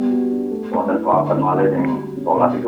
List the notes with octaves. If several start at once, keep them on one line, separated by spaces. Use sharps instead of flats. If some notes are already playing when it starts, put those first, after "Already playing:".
Already playing: G3 B3
F#4
D4
A3
B4
E4
D3
E4
A3
G3
F#4
C#4
B2